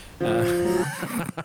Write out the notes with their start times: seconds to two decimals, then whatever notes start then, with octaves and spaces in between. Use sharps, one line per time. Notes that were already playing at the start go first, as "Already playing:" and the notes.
0.21 F3
0.65 F#3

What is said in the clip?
Ah,